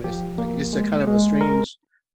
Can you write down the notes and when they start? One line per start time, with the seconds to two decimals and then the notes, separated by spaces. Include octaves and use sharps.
0.04 F3 G4
0.38 A#3
0.73 G#3
1.07 G#3
1.41 A#4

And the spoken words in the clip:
it's like it's a kind of a strange,